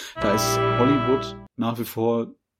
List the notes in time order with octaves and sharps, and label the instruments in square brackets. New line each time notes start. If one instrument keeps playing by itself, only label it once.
[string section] A#1 G3 [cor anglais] E4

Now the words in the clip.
da ist Hollywood nach wie vor